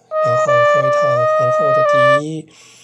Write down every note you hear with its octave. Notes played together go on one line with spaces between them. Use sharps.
D#5
D5
D5
D#5
D5